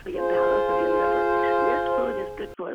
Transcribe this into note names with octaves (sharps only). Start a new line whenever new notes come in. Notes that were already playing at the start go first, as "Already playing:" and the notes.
F4 G#4 C5